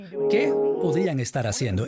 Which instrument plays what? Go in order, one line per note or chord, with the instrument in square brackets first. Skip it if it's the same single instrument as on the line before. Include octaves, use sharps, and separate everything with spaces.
[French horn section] D#3 A#3 C#4 G#4
E3 B3 F#4 A#4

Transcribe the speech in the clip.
¿Qué podrían estar haciendo?